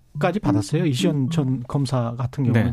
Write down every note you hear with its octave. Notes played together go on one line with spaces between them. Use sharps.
D3
F#3 D4
D3
F#3 D4
E3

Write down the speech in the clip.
까지 받았어요. 이시원 전 검사 같은 경우는 네.